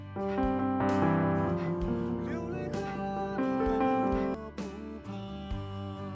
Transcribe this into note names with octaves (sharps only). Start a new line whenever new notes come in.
G3
C4
C4
G2
E3
G2
F3
F3
A#3
A#3
A#3
D3
G3
G3
G3
C4
A4
C4
G3